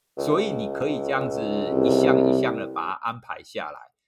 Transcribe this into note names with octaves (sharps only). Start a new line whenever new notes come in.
C#2
C2